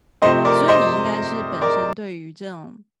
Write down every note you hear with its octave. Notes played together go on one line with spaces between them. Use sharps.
C3 F3 A3 C4 C5 D#5
A#4 D5
C5 D#5
A#4 D5